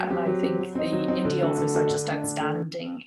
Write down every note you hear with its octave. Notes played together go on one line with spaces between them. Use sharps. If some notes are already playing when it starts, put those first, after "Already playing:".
Already playing: F#3
C4 G4
F#3
C4 G4
F#3
C4 D#4
F#3
C4 D#4
D3
A3 D4 F#4 A4
D3
A3 D4 F#4 A4
D3
A3 D4
D3
A3 D4